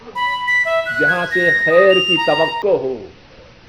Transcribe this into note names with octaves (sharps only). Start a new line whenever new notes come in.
B5
B6
E5
F#6
G#6
A#6
D#6
F7
A#5